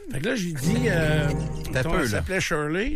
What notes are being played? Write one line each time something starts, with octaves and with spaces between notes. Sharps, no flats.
A#1 C3 D#3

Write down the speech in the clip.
Fait que là, j'ai dit... Euh, T'as ton- elle là. s'appelait Shirley.